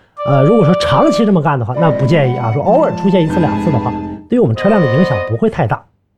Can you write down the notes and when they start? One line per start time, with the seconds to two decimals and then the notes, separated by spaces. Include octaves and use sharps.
0.18 D5
1.74 C3 F3 G#3 D5 D#5 B5
2.22 F#5
2.64 F3 G#3 A5
3.27 F1 G#2 G#3 G#4 B4 G6
4.55 B3 C5 D5 D#5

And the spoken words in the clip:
呃，如果说长期这么干的话，那不建议啊。说偶尔出现一次两次的话，对于我们车辆的影响不会太大，